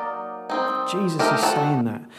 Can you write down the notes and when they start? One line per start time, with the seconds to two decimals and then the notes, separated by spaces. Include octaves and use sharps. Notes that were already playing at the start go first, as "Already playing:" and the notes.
Already playing: F#3 A#3 D#4 A#4 D5
0.50 G3 C4 D#4
1.19 D#3 A3 D#4 G4 A#4
1.43 F#4 A4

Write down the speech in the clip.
Jesus is saying that.